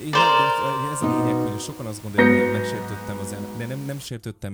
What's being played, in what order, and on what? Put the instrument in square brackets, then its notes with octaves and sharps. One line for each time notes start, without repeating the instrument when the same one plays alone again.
[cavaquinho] A#4 C5 D5
[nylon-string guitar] B2 D#4
[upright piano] G#2 F#3 B3 G6 A#6 C#7